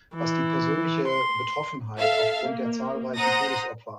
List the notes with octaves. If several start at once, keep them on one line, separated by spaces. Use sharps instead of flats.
E3
C6
A4 E5 F5
A#3
C5 F#5 A#5 D#6 A#6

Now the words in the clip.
was die persönliche Betroffenheit aufgrund der zahlreichen Todesopfer